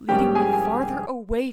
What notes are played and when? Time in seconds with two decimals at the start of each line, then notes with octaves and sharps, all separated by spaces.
0.08 A#1 G#2 G3 A#3 C#4 G4 G5
0.35 G#4 G#5
0.53 G#5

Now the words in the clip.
leading me farther away